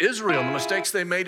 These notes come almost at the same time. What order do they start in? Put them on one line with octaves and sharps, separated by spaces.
F4 E4 G#4